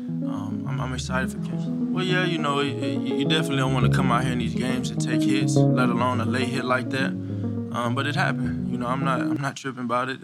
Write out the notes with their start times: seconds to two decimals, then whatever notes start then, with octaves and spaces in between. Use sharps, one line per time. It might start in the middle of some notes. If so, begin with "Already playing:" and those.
Already playing: B3
0.08 E3
0.22 C#4
0.37 G#2
0.51 G#3
0.66 C#3
0.81 D#2
0.95 D#2
1.09 F#3
1.23 G#3
1.37 E3
1.53 E3
1.67 B3
1.81 A#3
1.95 D#3
2.10 D#3
2.24 E4
2.39 A#3
2.53 G#4
2.68 A#2
2.82 C#4
2.96 A#3
3.11 G#4
3.25 E3
3.40 E4
3.54 C#3
3.68 C#2
3.82 C#2
3.98 F#3
4.11 D#3
4.27 E2
4.41 E2
4.55 G#3
4.70 A#3
4.84 D#3
4.98 D#3
5.13 D#4
5.26 G#3
5.41 C#3
5.56 C#3
5.70 B3
5.84 F#3
5.99 G#2
6.14 G#2
6.28 A#3
6.42 A#3
6.57 E4
6.71 A#2
6.86 C#4
7.00 F#3
7.14 G#2
7.29 G#2
7.44 A#3
7.57 A#3
7.72 A#2
7.86 A#2
8.01 E4
8.15 C#3
8.29 B3
8.44 E2
8.59 F#3
8.73 A#3
8.88 E3
9.02 E3
9.17 D#4